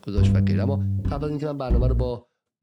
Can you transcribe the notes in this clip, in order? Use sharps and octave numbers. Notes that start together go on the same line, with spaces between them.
G2
C#4
A#1 B2